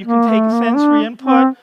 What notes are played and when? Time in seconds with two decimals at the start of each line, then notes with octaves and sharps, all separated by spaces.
0.04 A#3
0.28 A3
0.52 A#3
0.76 D4
1.22 C4